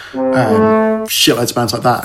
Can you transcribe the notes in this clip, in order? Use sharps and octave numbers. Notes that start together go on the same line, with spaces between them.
C3
A3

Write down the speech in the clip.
um, shitloads of bands like that.